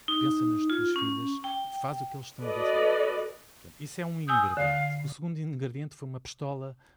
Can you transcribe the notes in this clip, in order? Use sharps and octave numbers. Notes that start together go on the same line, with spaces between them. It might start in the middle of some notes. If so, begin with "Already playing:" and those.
D#4
F4
C#4
G5
F#4 A4 B4 D5 D#5
G#5 D#6 E6 G6
D3 F5